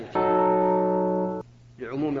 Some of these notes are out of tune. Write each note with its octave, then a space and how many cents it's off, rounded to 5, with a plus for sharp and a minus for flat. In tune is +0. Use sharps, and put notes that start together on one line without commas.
F#3 +0 D#4 -10 A4 +0